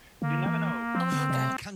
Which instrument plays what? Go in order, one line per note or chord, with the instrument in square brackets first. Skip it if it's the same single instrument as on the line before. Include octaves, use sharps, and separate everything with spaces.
[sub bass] D3 [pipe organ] A#3
[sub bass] E3
[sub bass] F3 [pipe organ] C4
[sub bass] D3
C3